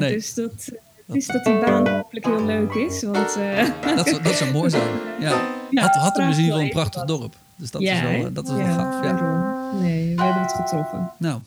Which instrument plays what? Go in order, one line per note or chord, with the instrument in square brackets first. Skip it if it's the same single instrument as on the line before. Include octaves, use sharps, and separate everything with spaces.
[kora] F#5
A3
G2
B4
[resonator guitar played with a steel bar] A2 F3 [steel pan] B4 D#5 G#5
[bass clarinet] G2 [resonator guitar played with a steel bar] G3
[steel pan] G#4
B5 C#6
[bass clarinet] F#2
[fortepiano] D4 F#4 A4 A#4
D#2 C#3
C2
D4 D5
F3 A3 A#3 C4 D4 F4
B3 C4 D#4 D#5 A5
[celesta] G5 F6
[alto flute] C4
[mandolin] F4 F#4 E5 G5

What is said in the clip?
Nee. Dus dat, eh, het is dat die baan hopelijk heel leuk is. Want, eh, Dat, zou- dat zou mooi zijn. Ja. Ja, had had hem ieder wel geval een prachtig wat. dorp. Dus dat ja, is wel, eh, dat is wel gaaf. Ja. Daarom. Nee, we hebben het getroffen. Nou,